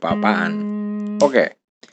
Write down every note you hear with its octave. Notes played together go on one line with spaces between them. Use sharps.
G#3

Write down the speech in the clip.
apa-apaan. Oke.